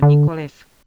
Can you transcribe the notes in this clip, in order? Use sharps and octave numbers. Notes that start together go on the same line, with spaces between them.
D3